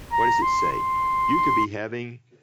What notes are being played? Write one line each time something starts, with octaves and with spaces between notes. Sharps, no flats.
A#5
C6
C6